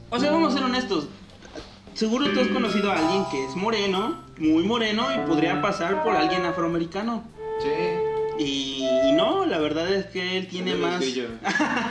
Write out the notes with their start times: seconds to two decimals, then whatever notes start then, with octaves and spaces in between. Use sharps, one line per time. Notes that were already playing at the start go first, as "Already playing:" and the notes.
0.18 G3
2.25 G3 G#3 D4 F#4 G4 C#7
2.65 G#4 D#5 E6 F6
2.96 E5 G5 G#5 B5 D#6
3.26 B5
3.94 E6
5.01 E5
5.17 D3
5.54 E6
5.93 D#4
6.07 F#4
6.29 C#5
7.38 A4
8.81 E5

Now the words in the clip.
O sea, vamos a ser honestos. Seguro tú has conocido a alguien que es moreno, muy moreno, y podría pasar por alguien afroamericano. Sí. Y, y no, la verdad es que él tiene más,